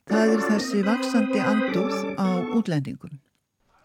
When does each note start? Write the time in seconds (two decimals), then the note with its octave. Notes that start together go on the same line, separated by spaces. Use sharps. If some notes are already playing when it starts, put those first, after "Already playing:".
0.10 C#4 D4 F4 F#4 A4 D5
0.58 A#3 C4 D#5
0.83 C4 B4 C5 B5 D#6
1.68 G3 C#4 A4 D6
2.25 B3 A4 C#6